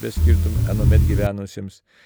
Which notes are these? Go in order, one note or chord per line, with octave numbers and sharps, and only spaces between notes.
E2
A2 C#3
B1 E2
A1